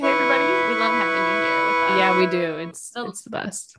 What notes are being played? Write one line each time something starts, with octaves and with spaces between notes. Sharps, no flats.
E4 B4 C#6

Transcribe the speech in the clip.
Hey, everybody. we love having you here with us. Yeah, we do. It's So- it's the best.